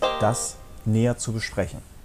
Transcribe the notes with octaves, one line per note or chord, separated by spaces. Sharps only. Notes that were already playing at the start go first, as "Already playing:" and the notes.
A#3 G4 C5 D#5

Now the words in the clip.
das näher zu besprechen.